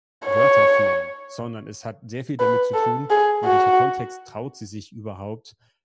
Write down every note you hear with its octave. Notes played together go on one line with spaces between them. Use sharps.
C#5
B4
A4
G#4
F#4